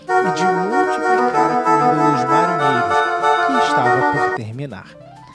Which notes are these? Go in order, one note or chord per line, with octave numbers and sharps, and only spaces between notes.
F#4 A#4
D#4
F#4 A#4
D#4
F#4 A#4
D#4
F#4 A#4
B3
E4 A4
B3
E4 A4
B3
E4 A4
B3
E4 A4
F4
A4 D5 F#5
F4
A4 D5 F#5
F4
A4 D5 F#5
F4
A4 D5 F#5
D4
F#4 A#4 D#5
D4
F#4 A#4 D#5